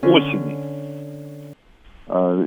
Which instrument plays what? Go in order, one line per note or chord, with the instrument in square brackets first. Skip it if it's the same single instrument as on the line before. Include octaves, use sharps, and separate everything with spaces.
[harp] D3 C#4